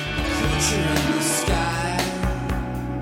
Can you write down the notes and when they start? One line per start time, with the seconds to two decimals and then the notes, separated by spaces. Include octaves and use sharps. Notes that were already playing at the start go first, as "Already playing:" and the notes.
0.06 G#1 A3
0.24 C2 F#2 E4 C#5 C#6 A6
0.50 F4 A4 G5 C#6 D#6
0.88 F#3 F5
1.05 A3 A#3 D#4 E4
1.30 B4 G5 A5 C#6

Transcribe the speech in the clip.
creature in the sky